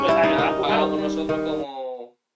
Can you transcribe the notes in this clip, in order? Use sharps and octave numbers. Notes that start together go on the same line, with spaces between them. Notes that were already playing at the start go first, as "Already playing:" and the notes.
Already playing: G#2 C#4 G4
G3 E4
D#4
D#3 D#4
G3
G3
D#3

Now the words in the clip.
Y O sea, en el banco, claro, nosotros como.